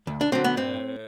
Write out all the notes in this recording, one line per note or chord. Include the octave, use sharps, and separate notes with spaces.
D2
D4
D3 F#3 C4
B3
G2 C4